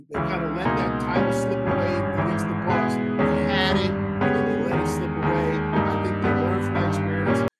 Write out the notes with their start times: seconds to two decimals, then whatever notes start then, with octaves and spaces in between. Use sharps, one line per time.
0.14 C#2 C#3 E3
0.65 C#2 B2 A#3 D#4 G#4
1.16 A#2 G3 C#4
1.66 G#1 G2 G3 C#4
2.17 G#1 G#2 E3
2.68 B2 G#3 B3 E4 G#4
3.19 E2 D#3 G#3 C#4
3.70 G#1 G2 G3
4.21 C#3 G#3 B3 G4 C#5
4.71 E2 D#3 G#3
5.22 D#2 D#3 G#3
5.73 G2 G3 A#3 D#4
6.24 G#1 G2 G3 B3
6.74 G1 G2 D#3
7.26 A#2 G3 A#3 C#4